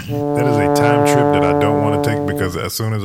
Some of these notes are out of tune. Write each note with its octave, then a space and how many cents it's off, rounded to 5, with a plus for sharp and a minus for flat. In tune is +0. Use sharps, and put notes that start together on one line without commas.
D3 -20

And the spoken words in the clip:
that is a time trip that I don't want to take because as soon as